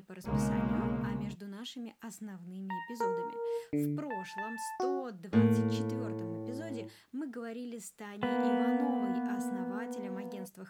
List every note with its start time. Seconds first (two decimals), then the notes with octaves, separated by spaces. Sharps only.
0.25 B1 C#3 G#3 A#3
2.70 A#5
3.00 A#4
3.73 D3
4.10 A5
4.38 A5
4.80 F#4
5.33 A2 A#3
8.23 A#3 B3